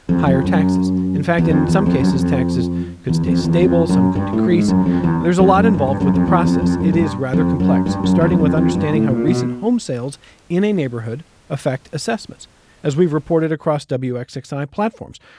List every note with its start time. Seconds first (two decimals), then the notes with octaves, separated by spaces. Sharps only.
0.09 F2
0.26 F2
0.45 F#2
1.39 E2
1.50 F2
1.68 E2
1.86 F2
2.00 F#2
2.13 F2
3.09 E2
3.27 F2
3.44 E2
3.62 F2
3.89 F#2
4.15 G2
4.33 A2
4.51 G#2
4.68 F#2
4.86 F2
5.04 E2
5.39 F2
5.57 F#2
5.74 G2
5.88 G2
6.00 F#2
6.14 F2
6.28 E2
6.45 F2
6.62 F2
6.80 F#2
6.93 F#2
6.98 G2
7.33 F2
7.60 F#2
7.86 G2
8.04 F#2
8.21 E2
8.31 F#2
8.39 F2
8.57 F2
8.75 G2
8.93 A2
9.10 A#2
9.28 B2